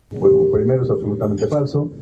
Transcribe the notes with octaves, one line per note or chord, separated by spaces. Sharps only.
G4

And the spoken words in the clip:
Bueno, primero es absolutamente falso.